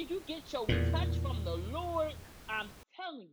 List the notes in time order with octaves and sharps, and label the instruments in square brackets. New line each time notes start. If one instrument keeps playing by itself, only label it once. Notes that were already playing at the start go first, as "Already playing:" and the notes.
[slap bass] E2 A#2